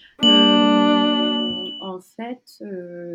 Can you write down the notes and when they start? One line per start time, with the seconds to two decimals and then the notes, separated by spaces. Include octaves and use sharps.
0.23 A#3 D4 F#7